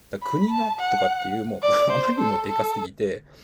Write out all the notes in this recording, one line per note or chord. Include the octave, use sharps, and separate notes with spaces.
B5
A5
F#5
D5
C5
A4
A4